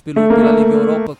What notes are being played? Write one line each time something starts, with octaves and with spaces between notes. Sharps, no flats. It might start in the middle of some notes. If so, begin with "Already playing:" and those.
A3
A#3
A3